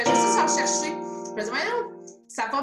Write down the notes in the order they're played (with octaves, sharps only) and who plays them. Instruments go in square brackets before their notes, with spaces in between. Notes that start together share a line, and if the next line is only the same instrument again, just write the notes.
[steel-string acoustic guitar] F3 G3 D5 [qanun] A#3 E4 [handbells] A#5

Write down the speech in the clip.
faisais juste en chercher. Je me disais, voyons, ça va